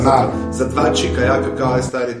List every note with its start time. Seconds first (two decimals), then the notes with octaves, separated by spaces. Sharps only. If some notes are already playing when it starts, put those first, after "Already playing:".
Already playing: E2 E3 A3 C4
0.31 E3 A3 C4
0.76 C3 D#3 G#3 B3 E4
1.19 F2 C3 D#3 G#3 B3 E4
1.63 C#2 B2 G3